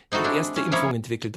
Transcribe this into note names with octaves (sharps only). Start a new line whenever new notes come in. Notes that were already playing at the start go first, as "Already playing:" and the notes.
C4 D#4 E4 F#4 A4
F#3 G#3 D4 E4
C#4
F3 A#3 E4 C#5